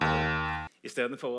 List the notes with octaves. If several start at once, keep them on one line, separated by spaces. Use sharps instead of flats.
D#2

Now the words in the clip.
hadde Istedenfor